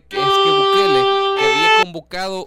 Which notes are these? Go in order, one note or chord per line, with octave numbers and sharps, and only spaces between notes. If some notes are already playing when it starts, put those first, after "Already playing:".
G4
A4